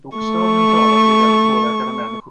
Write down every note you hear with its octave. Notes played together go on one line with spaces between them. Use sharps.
A3 C#6